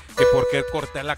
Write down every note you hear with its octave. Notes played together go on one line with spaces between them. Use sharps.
B4 D5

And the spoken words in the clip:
que por qué corté la